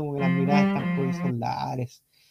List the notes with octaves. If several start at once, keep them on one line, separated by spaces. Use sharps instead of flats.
F3
G3
F3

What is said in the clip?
Como que las miradas están por esos lares,